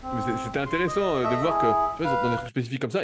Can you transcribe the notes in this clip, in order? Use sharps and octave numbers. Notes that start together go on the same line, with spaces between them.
C4
C6
D#5
A3 D#5 E5
E4 G#4
B4 F5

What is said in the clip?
c'était intéressant euh, de voir que, tu vois, dans des trucs spécifiques comme ça.